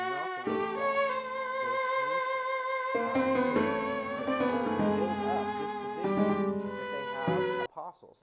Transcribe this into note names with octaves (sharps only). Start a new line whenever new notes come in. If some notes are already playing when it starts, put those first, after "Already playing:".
Already playing: F#4
A3 G4
C#5
C5
A#3
C4
B3
A3 C#5
D5
C4
B3
A#3 G#4
A3
G#3
G3 G4
G#3
G3
B4
F#3